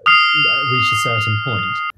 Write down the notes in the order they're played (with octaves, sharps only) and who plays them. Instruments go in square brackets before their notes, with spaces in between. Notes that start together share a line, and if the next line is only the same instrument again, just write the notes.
[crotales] D#6 F6 C7